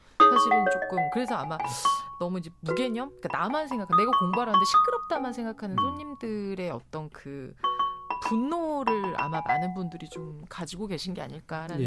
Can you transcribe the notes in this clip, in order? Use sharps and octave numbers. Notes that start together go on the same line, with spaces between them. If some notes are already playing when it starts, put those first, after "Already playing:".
D#4 G#4 C#5 D#6
C#6
F#5
C#5
D#5
F#5
G#5
G#5
G#5
G#5
B5
C#6
F#4 B4
B5
G#5
B5
D#6
C#6
B5
C#6
D#6
C#4 B4 G#5
C#6
F#4 B4 C#6
C#6
B5
B5
B5
B5
B5
G#5
F#5
F#4 B4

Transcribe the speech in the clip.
사실은 조금 그래서 아마 너무 이제 무개념, 그러니까 나만 생각, 내가 공부를 하는데 시끄럽다만 생각하는 음. 손님들의 어떤 그 분노를 아마 많은 분들이 좀 가지고 계신 게 아닐까라는 예.